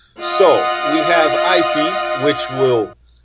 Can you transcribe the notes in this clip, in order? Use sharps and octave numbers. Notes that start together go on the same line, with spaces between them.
F4 D#5 F#5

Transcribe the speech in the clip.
So we have IP, which will,